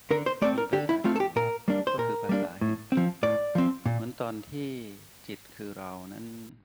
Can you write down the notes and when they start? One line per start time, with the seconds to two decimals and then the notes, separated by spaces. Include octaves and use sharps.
0.11 D3 A#4
0.26 C5
0.42 A3 C4 D5
0.58 A#4
0.73 D3 G4
0.89 E4
1.04 A3 C4 F4
1.16 A4
1.20 G4
1.36 A#2 A#4
1.68 G3 A#3 D4
1.87 C5
1.98 A#2 A#4
2.29 G3 A#3 D4
2.61 A2
2.92 C4
2.97 F3
3.23 A2 D5
3.55 F3 C4
3.86 A#2